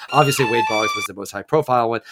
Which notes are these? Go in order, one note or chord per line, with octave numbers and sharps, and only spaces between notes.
F6
A5
D6